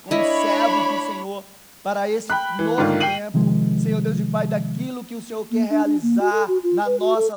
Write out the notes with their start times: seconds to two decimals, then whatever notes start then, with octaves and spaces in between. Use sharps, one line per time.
0.11 D4 E4 C#5 D#5 B5
2.30 G5 B5 F#6
2.59 E3
2.78 G#2 D3 D#3 F4
3.00 G5 C7 D#7 F#7
3.34 C3 D#3 F3 G#3
5.51 A#3
5.70 D4
5.85 D4
6.02 A#3
6.21 F#4
6.32 A4
6.48 F#4
6.63 F4
6.85 B4
7.00 F#4
7.16 A4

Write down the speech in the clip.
como servos do Senhor, para esse novo tempo, Senhor Deus e Pai, daquilo que o Senhor quer realizar na nossa